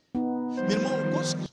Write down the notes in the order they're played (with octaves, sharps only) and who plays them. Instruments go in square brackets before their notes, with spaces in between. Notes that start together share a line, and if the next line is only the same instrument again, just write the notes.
[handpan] B3 D#4
[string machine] D#3 F3 G3 [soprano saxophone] C5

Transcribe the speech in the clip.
Meu irmão, quantos